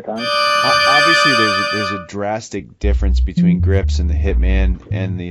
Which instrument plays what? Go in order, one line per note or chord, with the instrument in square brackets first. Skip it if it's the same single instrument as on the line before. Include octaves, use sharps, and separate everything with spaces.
[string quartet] D5 D6 D#6 F#6 G6 A6
[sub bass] B1
B1
F3
F2
D2
A#1
G#2